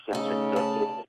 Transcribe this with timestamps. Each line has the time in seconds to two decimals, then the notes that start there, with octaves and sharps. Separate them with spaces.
0.13 C#3 A3 D#4 A4
0.56 D5 A5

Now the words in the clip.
sea un sector que,